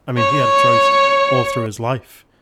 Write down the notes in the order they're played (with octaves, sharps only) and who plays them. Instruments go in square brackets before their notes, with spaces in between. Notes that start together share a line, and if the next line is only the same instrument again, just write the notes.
[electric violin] C#5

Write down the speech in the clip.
I mean, he had a choice all through his life,